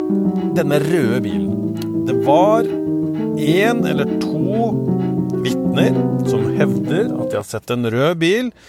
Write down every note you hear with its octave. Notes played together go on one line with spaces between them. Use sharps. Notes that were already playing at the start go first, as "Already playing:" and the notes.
Already playing: D#4 F#4
G3
F#3
E4
F#3
G4
D#4
G3
D#4
G3
A2
E3
E4
E3
G4
D#4
E3
G4
D#4
D#3
D#3
A3
D#3
F#4
C4
F#3
A3
D#4
A3
C3
A3
C3
F#3
D#4
F#3
F#4
C4
F#3
C3
B3
C3
G4
E4
G3
D#3
B3
D#3
C5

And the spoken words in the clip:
Denne røde bilen. Det var én eller to vitner som hevder at de har sett en rød bil,